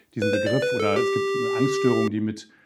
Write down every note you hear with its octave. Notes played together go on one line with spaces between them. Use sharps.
B4
C5
D5
B4
A4
G4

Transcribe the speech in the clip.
diesen Begriff oder es gibt eine Angststörung, die mit